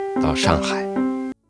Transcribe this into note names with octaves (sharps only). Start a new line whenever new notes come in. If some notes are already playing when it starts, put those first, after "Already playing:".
Already playing: G4
C4
G3
G4
C4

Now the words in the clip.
到上海，